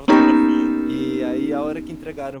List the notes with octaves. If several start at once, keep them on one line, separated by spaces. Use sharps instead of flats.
A#3 B3 C#4 D#4 G4 A#4